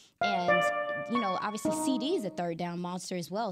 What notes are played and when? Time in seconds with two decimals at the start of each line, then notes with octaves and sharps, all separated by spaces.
0.21 F5
0.48 D5
1.15 C#6
1.65 D#4